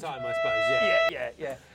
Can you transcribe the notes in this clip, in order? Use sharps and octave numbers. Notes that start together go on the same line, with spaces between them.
E5